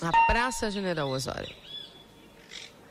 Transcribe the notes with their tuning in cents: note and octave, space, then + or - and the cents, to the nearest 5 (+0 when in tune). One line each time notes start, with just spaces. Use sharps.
A#5 -25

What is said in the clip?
Na Praça General Osório.